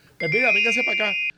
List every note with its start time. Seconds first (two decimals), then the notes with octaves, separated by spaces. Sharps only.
0.20 C7
0.32 D7
0.44 D#7
0.56 F7